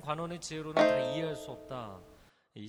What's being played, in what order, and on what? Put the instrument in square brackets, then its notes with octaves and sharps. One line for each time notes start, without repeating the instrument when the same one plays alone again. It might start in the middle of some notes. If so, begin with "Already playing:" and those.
[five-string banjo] A3 D#4 C5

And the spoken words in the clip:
관원의 지혜로는 다 이해할 수 없다. 이